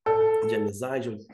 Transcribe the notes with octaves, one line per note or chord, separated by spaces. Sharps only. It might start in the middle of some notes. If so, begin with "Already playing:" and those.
A4